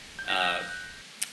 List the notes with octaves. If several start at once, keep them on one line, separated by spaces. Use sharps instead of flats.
G6
A#6
F#6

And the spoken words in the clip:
uh,